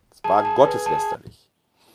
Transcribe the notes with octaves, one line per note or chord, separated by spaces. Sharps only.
G#4 A5
A5
B4
A5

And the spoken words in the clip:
war gotteslästerlich.